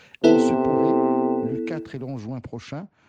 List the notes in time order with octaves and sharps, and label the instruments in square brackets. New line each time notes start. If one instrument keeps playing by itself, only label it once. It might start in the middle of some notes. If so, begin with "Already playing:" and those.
[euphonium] C3 [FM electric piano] B3 E4 A4